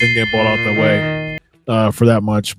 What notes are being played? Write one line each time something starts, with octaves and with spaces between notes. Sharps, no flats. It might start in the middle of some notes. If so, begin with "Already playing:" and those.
Already playing: A6 C7 D#7 G7
A#2
D#3